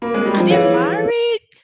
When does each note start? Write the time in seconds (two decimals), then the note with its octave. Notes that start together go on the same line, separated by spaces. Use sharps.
0.02 A#3
0.14 G#3
0.26 G3
0.38 F3
0.50 E3 E4 G#4 C#5 F5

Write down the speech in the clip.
are they married?